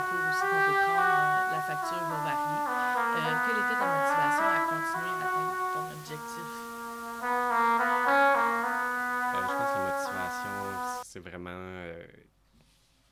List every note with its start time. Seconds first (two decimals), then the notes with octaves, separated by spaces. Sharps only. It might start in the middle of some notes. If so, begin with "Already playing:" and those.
Already playing: F#4
0.41 G4
0.98 F#4
1.55 F#4
1.83 E4
2.11 D4
2.67 B3
2.96 A#3
3.25 B3
3.81 C#4
4.10 D4
4.39 E4
4.66 E4
4.94 F#4
5.23 F#4
5.51 F#4
6.08 A#3
7.22 B3
7.51 A#3
7.79 B3
8.07 C#4
8.35 A#3
8.63 B3
9.48 C#4
10.06 B3
10.62 B3